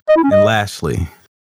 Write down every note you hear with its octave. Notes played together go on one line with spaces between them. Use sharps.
D#5
E4
C#4
D#5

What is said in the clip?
And lastly,